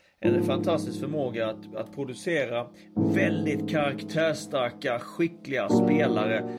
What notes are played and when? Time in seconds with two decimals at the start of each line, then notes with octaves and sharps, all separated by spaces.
0.24 G#2 F3 A#3 D4 F4
2.96 G#2 E3 A3 C#4
5.69 A#2 F#3 A#3 D4 G4